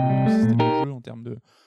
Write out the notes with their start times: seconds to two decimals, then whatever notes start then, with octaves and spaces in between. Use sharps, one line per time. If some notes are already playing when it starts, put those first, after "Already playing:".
Already playing: C3 D#5 G5
0.09 G3
0.26 A3
0.43 A#2
0.59 D#4 G4 A#4